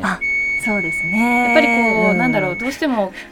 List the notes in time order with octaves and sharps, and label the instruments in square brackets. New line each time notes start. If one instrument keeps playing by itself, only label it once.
[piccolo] C#7
C#7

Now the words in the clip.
あそうですね。やっぱりこうなんだろうどうしても